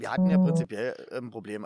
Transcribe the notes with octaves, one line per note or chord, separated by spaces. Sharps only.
F#3
F#3
E3